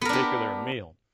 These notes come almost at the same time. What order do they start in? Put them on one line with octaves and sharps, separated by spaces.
B3 A#4 D4 G4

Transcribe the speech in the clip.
particular meal.